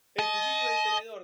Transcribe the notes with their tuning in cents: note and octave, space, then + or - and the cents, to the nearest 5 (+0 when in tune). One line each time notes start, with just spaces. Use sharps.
D#5 +10 A5 -40